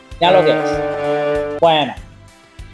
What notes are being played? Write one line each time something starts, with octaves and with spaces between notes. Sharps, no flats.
D#3
D3
D3